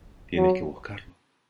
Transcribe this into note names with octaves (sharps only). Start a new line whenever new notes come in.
F#3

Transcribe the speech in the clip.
tienes que buscarlo.